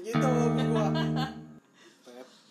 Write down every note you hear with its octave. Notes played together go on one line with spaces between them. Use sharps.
D#2 A3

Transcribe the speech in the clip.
gitu ke gua. Pep,